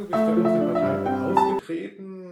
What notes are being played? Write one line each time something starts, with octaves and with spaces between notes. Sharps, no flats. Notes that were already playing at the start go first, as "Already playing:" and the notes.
A3 E5
F3
E5
D4
E5
G2
C4 G5
G3
A5